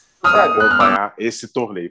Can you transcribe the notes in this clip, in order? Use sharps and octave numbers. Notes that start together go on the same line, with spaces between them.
D#6 F6
F#6
F6
D6 E6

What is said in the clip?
para acompanhar esse torneio.